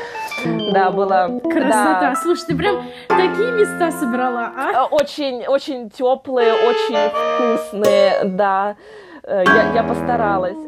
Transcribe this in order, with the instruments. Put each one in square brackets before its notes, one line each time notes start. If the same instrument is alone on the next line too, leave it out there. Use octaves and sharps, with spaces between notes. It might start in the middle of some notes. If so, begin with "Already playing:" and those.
[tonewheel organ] A5
D6
E3
G6
G4
G4
D5
B3
E4
A#5
B3
[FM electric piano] E5
E2
B3
[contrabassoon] F2 [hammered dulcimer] F4 [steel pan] G4 G#4 A5
[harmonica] G#4 A4
D5 F5 A5
A#3 D#5 D6
[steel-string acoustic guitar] C#5
[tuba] E2 [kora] G#2 [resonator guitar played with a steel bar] C#4 E4 [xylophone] C#6 G6 G#6